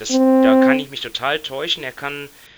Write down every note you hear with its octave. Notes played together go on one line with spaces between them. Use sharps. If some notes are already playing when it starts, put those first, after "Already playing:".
C4